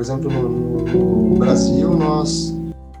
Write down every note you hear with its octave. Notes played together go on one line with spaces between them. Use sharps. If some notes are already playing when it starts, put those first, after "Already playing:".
E3
F#4
E3
E4
F#3
A3
F#3
C#4
F#3
E3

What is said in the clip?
exemplo, no, no, no, Brasil, nós